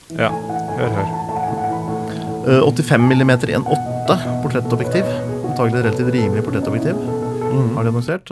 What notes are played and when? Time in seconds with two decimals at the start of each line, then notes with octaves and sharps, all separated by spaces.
0.10 E3
0.29 A2 G#5
0.49 E3 F#5
0.68 A2 G#5
0.84 E3 B5
0.98 A5
1.08 A2 A5
1.28 A2 A5
1.36 F#5
1.43 A2 G#5
1.58 F#5
1.68 E3 B5
1.87 A2
2.08 E3
2.27 A2
2.47 B2
2.67 B2
2.87 B2
3.00 G#5
3.06 B2 A5
3.26 B2
3.46 B2
3.66 B2 F#5
3.85 B2 D#5
4.05 B2 E5
4.25 B2 D#5
4.44 B2
4.64 B2 A4
4.80 C#5
4.84 B2 B4
4.92 D#5
4.99 C#5
5.04 B2
5.14 B4
5.23 B2
5.29 G#4
5.44 B2 F#4
5.63 B2
5.72 B4
5.83 B2 A4
6.03 B2 B4
6.18 A4
6.23 B2
6.33 G#4
6.43 B2 C#4
6.62 B2 D#4
6.77 E4
6.82 B2
6.92 G#4
7.02 B2
7.08 A4
7.22 B2 A4
7.32 G#4
7.41 B2 A4
7.61 B2
7.81 B2